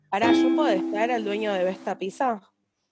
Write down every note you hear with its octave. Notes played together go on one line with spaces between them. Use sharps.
C4 E4 G#4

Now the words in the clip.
Ahora, ¿John Podesta era el dueño de Vesta Pizza?